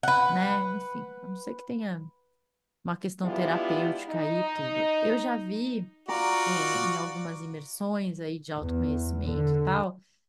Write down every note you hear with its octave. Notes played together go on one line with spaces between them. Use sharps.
B4 F#5
G#3 B3 D4 E4 F4 G4
D#4
F4 F#4 D5 A#5
E2
D3